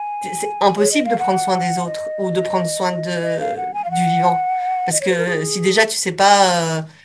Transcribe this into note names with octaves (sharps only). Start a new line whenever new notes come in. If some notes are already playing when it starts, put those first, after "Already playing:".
Already playing: G#5
C#5
D#5
F5
F#5
D#5
D#5
F5
F#5
G#5
F5
F#5
D#5
C#5
C5
A#4
G#4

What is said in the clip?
c'est impossible de prendre soin des autres ou de prendre soin de, du vivant. Parce que si déjà tu sais pas euh,